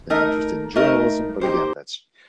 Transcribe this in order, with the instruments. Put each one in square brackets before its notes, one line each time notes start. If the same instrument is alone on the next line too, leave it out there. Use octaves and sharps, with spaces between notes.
[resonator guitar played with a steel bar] A3 D#4 A#4 D#5
A3 D#4 A#4 D#5
A#3 D#4 G4 C5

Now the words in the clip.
been interested in journalism, but again, that's